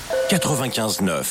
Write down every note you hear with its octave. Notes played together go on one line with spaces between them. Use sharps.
C5 E5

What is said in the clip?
95.9.